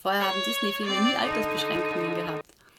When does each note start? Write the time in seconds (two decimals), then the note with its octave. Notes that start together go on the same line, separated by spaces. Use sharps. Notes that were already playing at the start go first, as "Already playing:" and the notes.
0.20 C#5
0.85 C4 D5
1.24 D3 D#4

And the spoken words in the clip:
Vorher haben Disney-Filme nie Altersbeschränkungen gehabt.